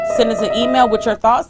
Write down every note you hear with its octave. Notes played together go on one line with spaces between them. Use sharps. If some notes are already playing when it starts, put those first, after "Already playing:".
Already playing: E5 F5
D#5
D5
D#5
E5
D#5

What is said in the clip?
send us an email with your thoughts,